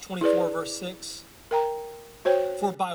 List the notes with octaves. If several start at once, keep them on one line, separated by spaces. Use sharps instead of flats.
E4 G#4 B4 D5
A#4 G5 A#5
F#4 C5 C#5 G5